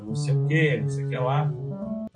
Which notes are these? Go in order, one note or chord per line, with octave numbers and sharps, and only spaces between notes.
D3
C#3
D3
C#3
B2
C#3
G3
A3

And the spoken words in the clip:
não sei o que, não sei o que lá.